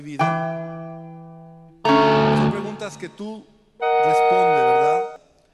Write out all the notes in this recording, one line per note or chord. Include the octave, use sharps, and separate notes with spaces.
E3 G5
D2 A3 C#4 A#5
A#4 D#5 F#5